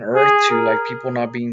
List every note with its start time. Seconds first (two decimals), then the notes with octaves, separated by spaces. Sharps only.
0.16 G#4
0.51 A#4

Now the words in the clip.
Earth to like people not being